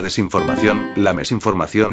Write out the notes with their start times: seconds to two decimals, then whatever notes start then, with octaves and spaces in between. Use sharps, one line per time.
0.38 G4
0.48 C4
0.57 E4
0.67 C4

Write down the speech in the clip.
desinformación, la mesinformación